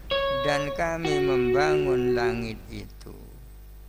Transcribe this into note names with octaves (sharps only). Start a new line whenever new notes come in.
C#5
F#4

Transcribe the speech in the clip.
Dan kami membangun langit itu.